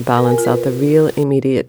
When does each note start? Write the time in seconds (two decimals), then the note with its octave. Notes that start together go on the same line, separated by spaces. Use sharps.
0.17 A#4
0.24 G#5
0.31 A#4
0.38 F4
0.45 B4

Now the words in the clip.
balance out the real immediate